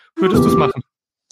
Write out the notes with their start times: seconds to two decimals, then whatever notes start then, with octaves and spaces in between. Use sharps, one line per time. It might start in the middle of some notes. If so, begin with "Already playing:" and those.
0.17 E4
0.24 F#4
0.33 F#1 E2 B2 A#3 G4 A#4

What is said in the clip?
Würdest mhm. du es machen?